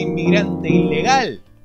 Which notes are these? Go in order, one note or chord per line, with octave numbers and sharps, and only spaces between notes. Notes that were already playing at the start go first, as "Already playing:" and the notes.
Already playing: F2 D#3 F#3 A#3
F2 F3
D#3 F3 F#3 A#3